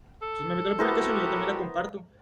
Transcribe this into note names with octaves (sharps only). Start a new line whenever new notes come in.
A4
B3 E4 F#4 G4 A#4 C5